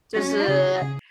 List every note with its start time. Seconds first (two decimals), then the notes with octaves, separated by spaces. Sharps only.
0.15 F#3 C#4
0.48 C#3 G#4
0.82 C#3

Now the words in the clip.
就是